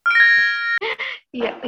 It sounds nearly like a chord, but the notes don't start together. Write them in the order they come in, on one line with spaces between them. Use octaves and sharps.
F6 D7 A#6 G#6